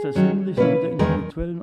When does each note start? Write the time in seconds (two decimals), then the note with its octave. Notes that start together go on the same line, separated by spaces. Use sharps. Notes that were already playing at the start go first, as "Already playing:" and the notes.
Already playing: G#4
0.15 D#3 F#3 C#4
0.57 B2 A#3 C#4 E4 B4
0.99 E2 D#3 G#3 A#4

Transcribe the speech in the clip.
der sinnlichen wie der intellektuellen